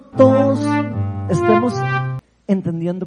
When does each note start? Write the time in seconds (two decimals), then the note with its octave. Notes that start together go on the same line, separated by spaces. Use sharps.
0.14 A2 C4
0.53 D4
0.91 G2
1.30 A#2 F4
1.69 C3 G4